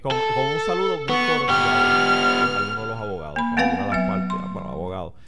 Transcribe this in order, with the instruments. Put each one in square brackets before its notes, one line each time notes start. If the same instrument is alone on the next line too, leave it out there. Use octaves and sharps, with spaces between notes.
[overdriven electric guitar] A4
[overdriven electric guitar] B3 [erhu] C#6
[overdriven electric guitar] B3 G4 [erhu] F6
[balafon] A#3 B5
A3 B3 C4 B4 F5 G5
F#3 B3 E5
C6